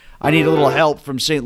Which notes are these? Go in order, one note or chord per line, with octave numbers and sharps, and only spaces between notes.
E4 G4
G4 B4
F4 A4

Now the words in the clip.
I need a little help from St.